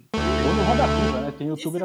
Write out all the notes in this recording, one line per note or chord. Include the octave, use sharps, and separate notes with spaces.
D2 A3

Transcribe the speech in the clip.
Não tô nem aí. Ou no Roda Viva, né? Tem youtuber Esse...